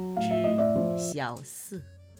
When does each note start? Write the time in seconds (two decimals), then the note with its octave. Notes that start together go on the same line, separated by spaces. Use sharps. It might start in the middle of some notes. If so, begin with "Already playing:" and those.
Already playing: F#3
0.16 A2 F5
0.31 E5
0.44 A2 D#5
0.58 D5 E5
0.76 F3